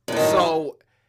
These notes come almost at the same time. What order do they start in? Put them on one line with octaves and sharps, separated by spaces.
F#2 A2 D#3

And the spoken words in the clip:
So